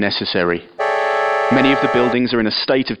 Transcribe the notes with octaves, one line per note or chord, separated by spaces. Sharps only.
G#4 A4 C#5 D5 E5 G5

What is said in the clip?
necessary. Many of the buildings are in a state of